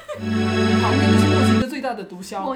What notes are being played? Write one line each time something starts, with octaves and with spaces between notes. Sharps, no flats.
G2 A3 F#4 E6 G#6